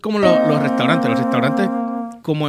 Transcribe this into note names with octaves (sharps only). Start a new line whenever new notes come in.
A#3 C4 D#4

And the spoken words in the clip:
como los restaurantes. Los restaurantes, como